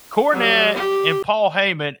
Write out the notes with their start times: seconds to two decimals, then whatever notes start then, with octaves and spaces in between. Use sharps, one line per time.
0.32 F#3 G3
0.75 G4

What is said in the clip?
cornette and Paul Heyman.